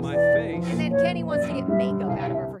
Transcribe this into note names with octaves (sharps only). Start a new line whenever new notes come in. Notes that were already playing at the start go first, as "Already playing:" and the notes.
Already playing: E2 B2 B3
E2 D5
E2
F3
A#2
F3 C#5
A#2
F#2 D5
F#2
G3 E5
D3
C2 F5
F5
C2
E5